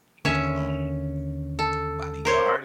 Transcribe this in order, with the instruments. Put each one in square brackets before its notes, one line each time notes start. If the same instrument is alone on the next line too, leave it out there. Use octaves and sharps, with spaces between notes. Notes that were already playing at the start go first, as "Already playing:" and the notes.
[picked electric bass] D#2 D3 [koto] C#4 C#5 E5
[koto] A4
A#4 C5 C#5